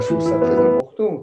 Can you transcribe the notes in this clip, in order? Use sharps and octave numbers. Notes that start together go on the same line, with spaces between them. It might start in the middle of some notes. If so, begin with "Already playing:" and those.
Already playing: B4
E3
E4
B3
B4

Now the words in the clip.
je trouve ça très important,